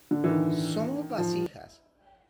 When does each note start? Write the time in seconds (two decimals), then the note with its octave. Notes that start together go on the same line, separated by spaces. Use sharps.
0.11 D3
0.24 E3
0.29 D#3
1.18 F3